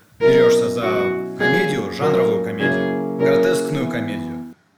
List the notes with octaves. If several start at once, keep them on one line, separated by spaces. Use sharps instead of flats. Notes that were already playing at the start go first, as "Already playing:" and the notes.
B2 F#3 C#4 E4 A#4
B2 F#3 C#4 E4 F#4
A#2 F#3 C#4 G#4
A#2 F#3 C#4 A#4
C#3 F#3 A#3 C#4 E4 G#4
C#3 F#3 A#3 C#4 E4 A#4
E3 B3 E4